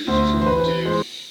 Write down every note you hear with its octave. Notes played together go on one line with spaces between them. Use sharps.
D2 C5
E3
C5
B4
E3
G#3 C5